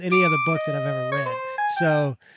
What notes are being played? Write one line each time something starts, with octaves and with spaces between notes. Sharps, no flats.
D6
D#5
C#5
C5
G#5
G5